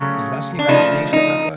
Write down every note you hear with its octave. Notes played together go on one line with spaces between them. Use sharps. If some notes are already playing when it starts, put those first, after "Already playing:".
Already playing: C#3 F#3 A3
D4
C#3 F3 A3 D#4
D#4